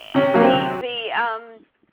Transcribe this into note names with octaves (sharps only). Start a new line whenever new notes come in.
C3 C#4
F#3 A#3
C4
C3